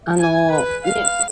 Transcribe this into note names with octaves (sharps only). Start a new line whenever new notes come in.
G#5
B4
F5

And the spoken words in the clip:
あの、ね、